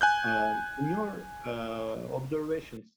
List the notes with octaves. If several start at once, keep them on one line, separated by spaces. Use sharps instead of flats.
G#5 F#6 G6